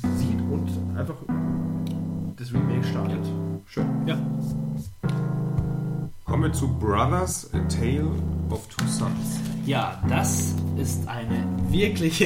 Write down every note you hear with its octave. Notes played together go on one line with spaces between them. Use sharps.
F#2 F#3 B3
G2 E3 B3
G2 E3 G3
C3 D#3 A3 C4
C3 D#3 F#3
E2 C3 E3
E2 D#3 F#3
C3 E3 A3
F#2 D#3 G3 B3
F#2 F#3 C4